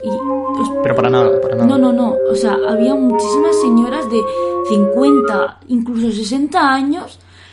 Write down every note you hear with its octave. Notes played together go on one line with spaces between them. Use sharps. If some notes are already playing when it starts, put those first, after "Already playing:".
Already playing: C5
A#5
C#4 C6
G#5
C#4 C6
C6
D#4 C#5
G4
C5
G4
C5
C5
G4
G4
G#4 D#5
G#4
G#4 A#5
C6
D#4 A#5
C6
F4 C#6
C5
C5
F4
C#5
G#4
C#5 D#6
F6
G#4